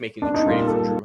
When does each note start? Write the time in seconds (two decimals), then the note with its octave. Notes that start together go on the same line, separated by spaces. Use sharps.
0.22 D4
0.34 D#4
0.46 A#2 G3 A#3 F4
0.67 A4